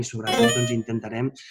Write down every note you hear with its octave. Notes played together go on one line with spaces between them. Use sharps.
F#4
C4
A#3
D5
D#5